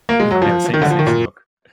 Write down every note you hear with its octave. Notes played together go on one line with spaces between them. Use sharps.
A#3
G#3
F#3
F3
D#3
D3
F3
D#3
A#2